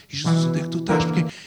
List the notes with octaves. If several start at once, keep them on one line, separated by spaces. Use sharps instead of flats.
B2 E3
D3 E3 A#3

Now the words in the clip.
E Jesus, onde é que tu estás? Porque...